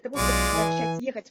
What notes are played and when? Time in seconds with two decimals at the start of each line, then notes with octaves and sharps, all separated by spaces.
0.16 B1 G#3 F4 D5
0.53 E3 G#5